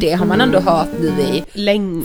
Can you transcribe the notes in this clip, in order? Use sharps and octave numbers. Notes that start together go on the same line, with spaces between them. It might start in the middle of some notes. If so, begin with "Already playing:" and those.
G#3
D#3
C#4
G3
D4
A#3
F#3
D4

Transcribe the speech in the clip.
det har man ändå hört nu i Länge.